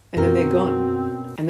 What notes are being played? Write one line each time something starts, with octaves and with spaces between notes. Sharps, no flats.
F#2 B2 C4 C#4 F#4 A#4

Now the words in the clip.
and then they're gone. And